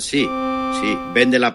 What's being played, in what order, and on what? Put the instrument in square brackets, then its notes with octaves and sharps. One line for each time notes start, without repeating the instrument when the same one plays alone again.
[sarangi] C4 [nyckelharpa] D6